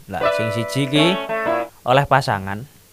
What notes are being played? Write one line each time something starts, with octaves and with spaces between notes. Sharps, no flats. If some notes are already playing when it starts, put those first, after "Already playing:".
B4 D5 E5
A3 C#4
A3
A#2 E4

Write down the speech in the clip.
Lah sing siji iki oleh pasangan